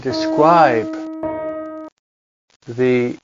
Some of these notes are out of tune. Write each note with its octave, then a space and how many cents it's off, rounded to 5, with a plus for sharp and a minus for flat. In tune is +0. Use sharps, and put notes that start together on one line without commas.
D#4 +35
D#4 +15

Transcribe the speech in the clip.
describe the